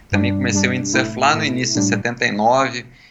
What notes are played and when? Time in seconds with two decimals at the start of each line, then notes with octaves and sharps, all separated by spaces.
0.12 G2 G3 D4
0.53 G2 G3 D4
0.94 A2 A3 E4
1.34 A2 A3 E4
1.75 A2 G3 D4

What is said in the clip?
Também comecei o windsurf lá no início, em 79